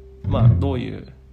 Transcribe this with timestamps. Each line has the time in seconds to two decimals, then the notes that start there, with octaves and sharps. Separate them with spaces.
0.24 G2
0.32 A3
0.39 A#2
0.47 F2